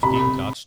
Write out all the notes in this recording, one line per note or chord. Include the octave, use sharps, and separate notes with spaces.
C3 B5